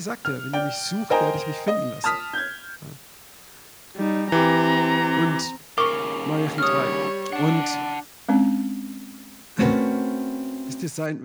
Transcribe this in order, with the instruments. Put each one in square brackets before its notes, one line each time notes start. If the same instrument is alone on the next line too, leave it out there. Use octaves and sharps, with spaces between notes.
[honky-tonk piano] F6
D5 G5
A#4 C5 D#5 G5 G#5 A#5
D#5
A5 D#6 F6 B6
G6 G#6
[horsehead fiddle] G3 D#4
[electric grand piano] E3 G4 [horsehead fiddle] C4 A#5
[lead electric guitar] D#2 C#3 [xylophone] A#4 [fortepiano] C#6 D6
[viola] G3 C#5 [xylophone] D#6 F6
[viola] D4 [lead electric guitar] F#5 A5
[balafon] G#3 C4 C#4
[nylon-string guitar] A3 C4 C#4 F#4 A#4 B4